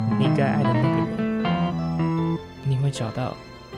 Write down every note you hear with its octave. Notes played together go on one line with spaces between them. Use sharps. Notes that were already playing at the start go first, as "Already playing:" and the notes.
Already playing: A2
G#3
D#3 D#4
A2
A3 E4
D#4
E3 E4
A3
A3
E2 F3 F4
E2
E3